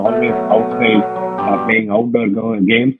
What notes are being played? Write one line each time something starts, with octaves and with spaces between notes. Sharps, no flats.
B2 A3
F#3
F#3
B2
F#3
F#3
G2 G4